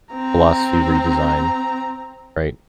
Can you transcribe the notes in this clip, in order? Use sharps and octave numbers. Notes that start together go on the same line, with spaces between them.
C4 A#5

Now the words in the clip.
philosophy redesign, right?